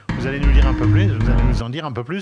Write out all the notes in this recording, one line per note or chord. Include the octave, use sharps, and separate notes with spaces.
F3
A1
D#4
G#2
F#1
F2